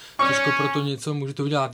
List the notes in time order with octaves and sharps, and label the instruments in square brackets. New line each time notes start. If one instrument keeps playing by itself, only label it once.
[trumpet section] C#4 [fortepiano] C#6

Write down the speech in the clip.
těžko pro to něco může to udělat.